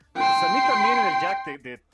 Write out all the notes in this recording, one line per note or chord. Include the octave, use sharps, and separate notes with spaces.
G5 C6